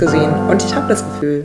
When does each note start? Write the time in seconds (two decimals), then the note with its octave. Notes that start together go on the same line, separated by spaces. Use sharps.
0.06 G2 D3 F3 B3 D4 F6
0.72 E6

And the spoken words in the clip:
gesehen und ich habe das Gefühl.